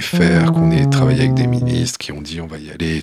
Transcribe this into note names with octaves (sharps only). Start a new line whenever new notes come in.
F3
E3
E3
C#3
C3
C3
B2
B2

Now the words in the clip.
faire, qu'on ait travaillé avec des ministres qui ont dit on va y aller et